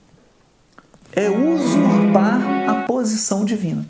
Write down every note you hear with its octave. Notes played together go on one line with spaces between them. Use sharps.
F#3 C#4
E3 F3 G3 G#3
C#4 F#4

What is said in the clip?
é usurpar a posição divina.